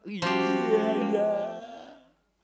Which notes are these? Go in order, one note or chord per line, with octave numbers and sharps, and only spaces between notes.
F3 G3 C#4 F#4 G4 C5 C6 D6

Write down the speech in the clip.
Iya, iya.